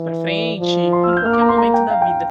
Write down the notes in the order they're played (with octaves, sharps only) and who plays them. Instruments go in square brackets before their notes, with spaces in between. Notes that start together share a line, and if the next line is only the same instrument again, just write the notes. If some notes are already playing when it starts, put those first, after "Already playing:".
Already playing: [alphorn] E3
[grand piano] D5
[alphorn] F3
[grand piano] C6
E6
F6
G6
[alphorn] A#3 [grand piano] F6
[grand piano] D6
A#5
C6
A#5
G5
F5
G5
F5